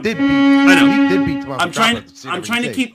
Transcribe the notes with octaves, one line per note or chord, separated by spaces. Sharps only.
C#4